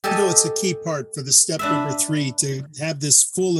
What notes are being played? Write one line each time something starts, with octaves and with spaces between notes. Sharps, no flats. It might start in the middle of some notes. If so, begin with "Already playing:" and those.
G4 A4 D#5 G#5 A5
D4 B4 E5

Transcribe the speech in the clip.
you know, it's a key part for the step number three to have this full